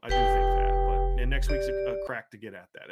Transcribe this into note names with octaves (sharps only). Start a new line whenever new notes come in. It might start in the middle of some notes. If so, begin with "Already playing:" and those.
F1 G4 B4 G5
G4 D5